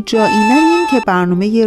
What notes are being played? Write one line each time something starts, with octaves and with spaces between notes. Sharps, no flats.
A5 E6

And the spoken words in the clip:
جایی نرین که برنامه